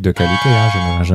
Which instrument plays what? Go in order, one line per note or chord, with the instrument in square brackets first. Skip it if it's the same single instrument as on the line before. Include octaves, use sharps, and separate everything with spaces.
[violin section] F5 G#5 C#6 [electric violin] B5 G6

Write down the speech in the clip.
de qualité. Hein. Je, ne, je